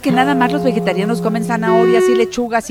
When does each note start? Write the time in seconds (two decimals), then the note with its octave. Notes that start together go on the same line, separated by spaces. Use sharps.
0.09 F3 G#4 F5
1.67 F#4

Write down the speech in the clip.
que nada más los vegetarianos comen zanahorias y lechugas